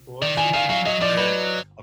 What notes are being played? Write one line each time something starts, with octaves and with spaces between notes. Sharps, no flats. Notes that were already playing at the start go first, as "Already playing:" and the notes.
D#3 D5
D#3 G#5
D#3 F5
F#3 F5
F#3 D#5
F3 D5
F#3 B4